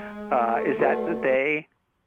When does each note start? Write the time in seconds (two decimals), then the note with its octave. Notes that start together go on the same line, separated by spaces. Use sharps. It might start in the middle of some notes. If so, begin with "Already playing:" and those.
Already playing: G#3
0.34 A3
0.79 F#4 B4 D5 F#5